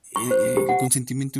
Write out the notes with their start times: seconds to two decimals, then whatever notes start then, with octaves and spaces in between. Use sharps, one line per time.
0.16 C#6
0.31 C5
0.57 G4
0.69 F#5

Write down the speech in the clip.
eh, el consentimiento